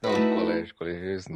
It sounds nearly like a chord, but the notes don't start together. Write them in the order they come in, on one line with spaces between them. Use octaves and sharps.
B4 D#4 F#4 E4 A3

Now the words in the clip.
Não, do colégio. Colegiais não.